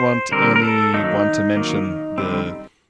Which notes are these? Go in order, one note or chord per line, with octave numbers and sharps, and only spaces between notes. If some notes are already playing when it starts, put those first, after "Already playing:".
Already playing: C5
D3 G3 C4 A#4
A#4
A4
D#3 F#3 A#3 D#4
D#3 F#3 A#3
D3 G3 C4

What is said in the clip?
want anyone to mention the